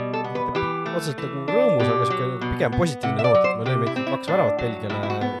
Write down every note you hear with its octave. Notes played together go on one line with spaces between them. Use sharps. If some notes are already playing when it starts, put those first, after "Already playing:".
Already playing: B2 G3
A4
B3
B4
E3 G4
A3
E3
D4
B2 G4
F#3
B2
B3
C3 F#5
E5
D5
F#3
C5
C3 G4
E4
C4
E4
A2 D4
F#3
A2 E4
E4
F#4
B3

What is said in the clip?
noh, mitte otseselt nagu rõõmus, aga niisugune nagu pigem positiivne noot, et me lõime ikkagi kaks väravat Belgiale,